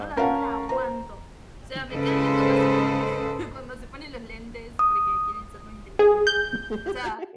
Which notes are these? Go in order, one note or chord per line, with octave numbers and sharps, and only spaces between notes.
C#4 A#4 C#5 F5 F#5 A5
C5 A#5
G#2 C#3 A4 B4 C5 D#5
D#6
G#4
G6